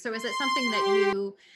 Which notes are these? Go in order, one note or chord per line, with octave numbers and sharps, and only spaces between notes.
C6
G4